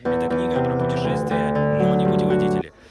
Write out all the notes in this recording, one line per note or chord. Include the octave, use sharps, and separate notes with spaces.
E2
E2
C3
E3
D2
D2
D3
F#3
G2
F#4